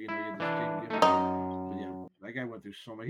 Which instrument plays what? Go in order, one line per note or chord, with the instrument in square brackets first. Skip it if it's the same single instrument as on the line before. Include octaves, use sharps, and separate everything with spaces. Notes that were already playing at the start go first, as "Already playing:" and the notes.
[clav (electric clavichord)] E4
E3 D4
A3 D#4
[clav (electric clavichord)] F#2 [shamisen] D#4